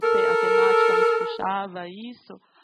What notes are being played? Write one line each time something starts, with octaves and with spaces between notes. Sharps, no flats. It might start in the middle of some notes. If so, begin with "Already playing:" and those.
A4 A#4